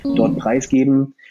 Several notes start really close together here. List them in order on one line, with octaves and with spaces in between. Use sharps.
C#4 A#3 F3 C4 D#3